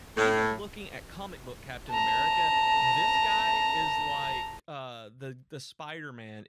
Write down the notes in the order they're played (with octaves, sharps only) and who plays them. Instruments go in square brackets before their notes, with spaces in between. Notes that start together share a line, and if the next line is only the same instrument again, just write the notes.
[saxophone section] A2
[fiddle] A5 A#5